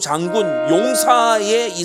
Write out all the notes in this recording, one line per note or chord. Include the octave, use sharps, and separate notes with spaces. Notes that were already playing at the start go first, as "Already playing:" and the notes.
D#4 F4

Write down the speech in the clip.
장군 용사의 이